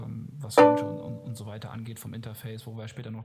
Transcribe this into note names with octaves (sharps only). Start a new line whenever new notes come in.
D4 B4 D5